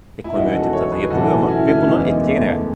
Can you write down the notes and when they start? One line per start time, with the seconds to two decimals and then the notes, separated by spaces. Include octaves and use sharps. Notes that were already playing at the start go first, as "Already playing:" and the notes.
0.24 E4
0.34 E1 E2 C#3 E3 D#4 F#4
0.54 F#4 A4
0.73 A4 C#5
0.92 G#4 B4
1.10 B1 A2 E3 F#4 A4
1.41 F#4
1.48 C#4 E4
1.67 A3 C#4
1.87 F#1 E2 C#3 E3 B3 D#4
2.06 G#3
2.24 A3
2.43 G#3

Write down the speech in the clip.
Ekonomi yönetimi tarafından yapılıyor mu? Ve bunun etkileri neler?